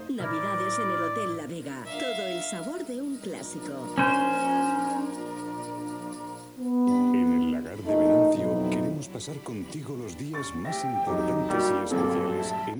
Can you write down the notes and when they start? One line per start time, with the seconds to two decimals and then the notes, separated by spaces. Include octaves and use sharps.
0.20 A2 E4 A#4 D5
1.87 E5 F5
3.98 C#4 C5
6.58 B3
7.85 A#1 A3 D#4
8.34 F2 B2 F#3 D#4 E4
10.34 C#4 C#6 A6
10.65 G4 E5 G5 A#6
11.07 F2 F#3 D#4 G4
11.50 G3 A#3 E4 F#4
11.91 A#1 G2 F#3 A#3 C4 A4
12.38 E5 A5